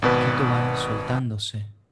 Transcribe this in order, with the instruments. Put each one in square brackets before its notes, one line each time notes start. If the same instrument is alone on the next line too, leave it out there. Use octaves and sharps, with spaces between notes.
[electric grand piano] G#1 B2 B4